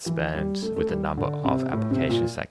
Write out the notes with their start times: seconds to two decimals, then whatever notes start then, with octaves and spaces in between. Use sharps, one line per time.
0.06 E3
0.35 G3
0.62 A3
0.76 A3
0.89 G3
1.17 D3
1.45 C3
1.73 A2
1.91 C3
2.10 A#2